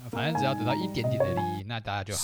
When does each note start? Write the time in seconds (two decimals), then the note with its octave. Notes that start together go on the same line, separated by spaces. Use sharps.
0.13 A#3
0.35 G#2 G#5
0.58 G#2
0.69 A#5
0.81 G3
1.03 C3 D#5
1.20 C#5
1.26 F3
1.37 G#5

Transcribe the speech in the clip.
反正只要得到一点点的利益，那大家就好。